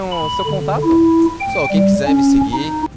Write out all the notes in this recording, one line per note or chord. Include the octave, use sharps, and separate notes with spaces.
B5
D3
E4
G5
G3
C#4
D#4